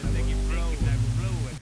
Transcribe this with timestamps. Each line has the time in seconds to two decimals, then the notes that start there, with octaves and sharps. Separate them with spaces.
0.03 G1
0.80 G#1 A#2